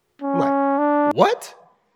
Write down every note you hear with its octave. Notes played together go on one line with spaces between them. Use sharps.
C#4
D4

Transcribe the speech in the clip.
I'm like, What?